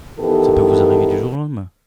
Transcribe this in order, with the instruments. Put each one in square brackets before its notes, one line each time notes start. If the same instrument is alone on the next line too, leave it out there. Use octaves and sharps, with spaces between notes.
[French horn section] D#3 E3 B3 G4 A4